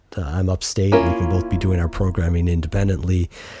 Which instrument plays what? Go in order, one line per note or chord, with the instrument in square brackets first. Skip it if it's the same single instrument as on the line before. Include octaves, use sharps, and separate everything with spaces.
[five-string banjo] A#3 C#4 E4 F4 A#4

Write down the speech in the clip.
Uh, I'm upstate. We can both be doing our programming independently.